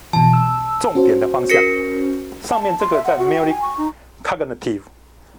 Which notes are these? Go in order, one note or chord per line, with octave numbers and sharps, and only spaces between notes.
B2 E3 A5
E6
C#4 F#4 C5
A#4 A#6 C#7
A5
A5
C6
E5
F#5
F#4
G5
G#5
C#6
D#4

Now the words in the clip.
重点的方向。上面这个在 merely cognitive